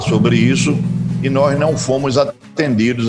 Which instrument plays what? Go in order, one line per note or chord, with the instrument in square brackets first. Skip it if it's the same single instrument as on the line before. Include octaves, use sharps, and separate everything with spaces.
[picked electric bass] B2 E3 F#3 A#3